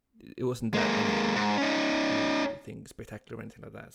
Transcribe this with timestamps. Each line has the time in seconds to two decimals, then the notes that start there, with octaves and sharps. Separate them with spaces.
0.74 G#3 A#3
1.36 G#2
1.58 C#4 D#4